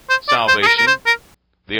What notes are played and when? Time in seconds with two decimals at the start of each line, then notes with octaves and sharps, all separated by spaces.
0.10 C5
0.29 D5
0.48 C5
0.63 G#4
0.67 A#4
0.78 A#4
0.87 C5
1.06 A#4